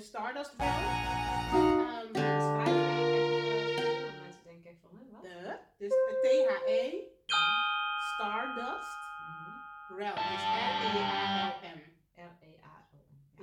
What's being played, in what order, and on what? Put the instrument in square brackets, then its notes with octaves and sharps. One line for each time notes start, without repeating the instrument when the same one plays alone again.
[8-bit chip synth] A#1 F#5 A#5 [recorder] G#5
[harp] D#4 F#4 F5
[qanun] D3 G4
[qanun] F4 [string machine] A#4
[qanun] G5
[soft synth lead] C5
[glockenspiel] G#5 D#6 F6 G6 D#7 G7
[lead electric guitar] G3 A5